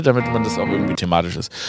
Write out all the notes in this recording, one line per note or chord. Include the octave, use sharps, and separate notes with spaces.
E2 A#3
C3 D#3 G#3 C#4